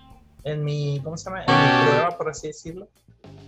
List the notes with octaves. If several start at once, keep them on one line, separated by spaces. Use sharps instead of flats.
B2 C#4 F#4 G4 A5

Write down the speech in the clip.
en mi, ¿cómo se llama? En mi prueba, por así decirlo.